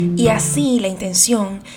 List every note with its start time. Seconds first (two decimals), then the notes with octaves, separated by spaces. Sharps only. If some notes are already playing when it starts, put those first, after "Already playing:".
Already playing: F3
0.25 D3